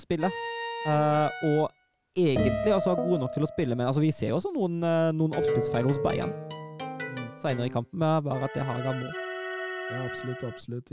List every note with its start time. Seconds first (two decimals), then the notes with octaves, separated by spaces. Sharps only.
0.21 A#4 A#5
1.12 F#5
2.36 C2 G#2 A3 D#5 E5
2.98 B3
5.33 D3
5.47 B2
5.74 A#4
5.89 A2
6.09 D5
6.21 D#3
6.50 B5
6.80 C4
7.00 B4
7.17 D5
7.49 C3
8.31 A4 E5 F#6
9.11 F#4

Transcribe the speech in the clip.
å spille. Og egentlig også er gode nok til å spille, men altså, vi ser jo også noen, noen oppspillsfeil hos Bayern senere i kampen, med bare at det Haga må. Ja, absolutt. absolutt.